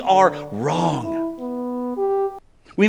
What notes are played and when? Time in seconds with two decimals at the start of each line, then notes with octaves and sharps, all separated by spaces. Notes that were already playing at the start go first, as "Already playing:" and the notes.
0.11 D3
0.65 D#3
1.04 E4
1.39 B3
1.97 G4